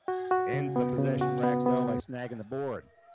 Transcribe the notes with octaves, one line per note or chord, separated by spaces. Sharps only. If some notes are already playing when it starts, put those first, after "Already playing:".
F#4
F#4
C#3
B3
C#3
F#4
B3
B3